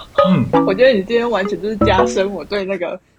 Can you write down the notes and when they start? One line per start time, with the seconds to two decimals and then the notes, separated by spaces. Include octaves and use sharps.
0.18 C#5 D5 G#5 D#6 A6
0.53 E3 C#4 E4 A#5 D6
1.45 G#4
1.81 D2 A2 G3 E6
1.98 A#3 F#4 B4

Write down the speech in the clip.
嗯，我觉得你今天完全就是加深我对那个